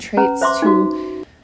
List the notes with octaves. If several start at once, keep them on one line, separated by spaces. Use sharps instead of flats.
C#4 B4 A#5
C5 E5 C6 D6
D#4 F#4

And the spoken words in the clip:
traits to